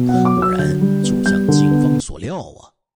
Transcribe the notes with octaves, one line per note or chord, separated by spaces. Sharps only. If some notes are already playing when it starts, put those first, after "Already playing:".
Already playing: B2
F#3 F#5
D6
F#3
E6
D3 G6
G3
B3
G3 G6
D3
B3